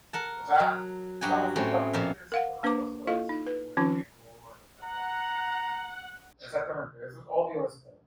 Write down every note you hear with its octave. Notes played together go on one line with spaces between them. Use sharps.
A#4 F#5 A5
F#3
G2 F#3 F#4 G4 F#5 G#5
A2 A3 C4 C#4
F2 A#2 B3 E5 F5
A#4 F5 F#5
A#3 D4 B4 C5 A#5 D6
A#3 E4 F4 A4 D#5 F5
D#4
B4
D#3 F3 C4 C#4 D#4 F4
F#5 A#5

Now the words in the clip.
O sea, estamos totalmente haciendo las cosas al revés. O el viejo, o el operador, no estoy entrenado. Exactamente, eso es obvio ese tema.